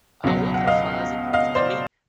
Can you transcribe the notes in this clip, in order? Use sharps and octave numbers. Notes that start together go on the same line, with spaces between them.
C#2 B2 F#3
F#5
D#5 F5
D#5 F5
C5 D5